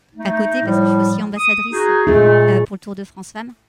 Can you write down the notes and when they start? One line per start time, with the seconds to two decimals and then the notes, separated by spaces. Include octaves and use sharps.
0.15 A3 D#4
0.63 A2 F3 G3
1.37 D#6
1.72 D#4 F#4 G#4
2.07 A#2 A3 D#4 G#4